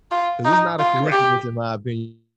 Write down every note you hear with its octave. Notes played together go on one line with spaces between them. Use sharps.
F4
D#4
F4
G4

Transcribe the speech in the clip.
Because it's not a coincidence, Correct. in my opinion,